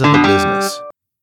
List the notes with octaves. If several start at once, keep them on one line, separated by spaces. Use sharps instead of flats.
D3
B2
G3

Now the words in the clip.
of a business.